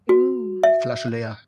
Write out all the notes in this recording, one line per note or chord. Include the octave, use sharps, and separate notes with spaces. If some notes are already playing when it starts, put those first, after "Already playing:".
F#4
E5